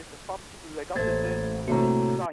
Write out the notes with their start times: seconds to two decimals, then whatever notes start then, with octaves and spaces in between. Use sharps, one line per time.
0.96 A1 A3 A#3 C5 G#6 A6
1.68 A2 C3 A3 A#3 F#4 C#5 A#5